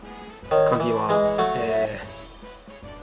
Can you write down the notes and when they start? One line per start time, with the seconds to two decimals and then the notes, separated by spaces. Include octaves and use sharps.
0.51 D#3 C#5
0.80 E3
1.09 E3 G#3 D#5
1.38 F#3 A3
1.68 E5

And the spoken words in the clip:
鍵は、えー